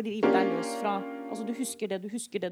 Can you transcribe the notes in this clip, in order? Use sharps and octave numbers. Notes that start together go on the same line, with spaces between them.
A#3 C#4 D4 F4 G4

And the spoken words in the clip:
å rive deg løs fra Altså du husker det du husker, det